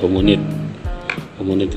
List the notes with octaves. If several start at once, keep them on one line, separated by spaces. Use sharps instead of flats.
A2 D#3 G#3 C#4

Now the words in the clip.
hominid. Hominid